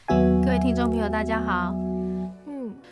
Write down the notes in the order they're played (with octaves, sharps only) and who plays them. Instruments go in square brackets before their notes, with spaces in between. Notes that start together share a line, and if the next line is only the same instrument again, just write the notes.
[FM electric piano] D#2 F#3 B3 F#4 E5 G#5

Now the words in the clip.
各位听众朋友大家好。嗯，